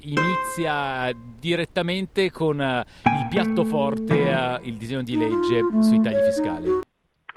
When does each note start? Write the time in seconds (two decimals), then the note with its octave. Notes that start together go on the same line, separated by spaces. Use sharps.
0.17 C5
3.06 A#2 A#3 G5 G#5
3.36 A3
4.11 E3 F3 G#3 A#3 B3
5.12 D#4
5.30 F4
5.71 A3
6.12 C#5
6.36 D#4
6.65 F#4